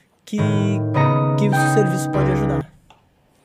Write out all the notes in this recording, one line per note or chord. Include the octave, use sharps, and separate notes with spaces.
A2 D#3
C#3 B3 D#5 A#5 C#7
D#4 G5
C#2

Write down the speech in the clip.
que, que o serviço pode ajudar.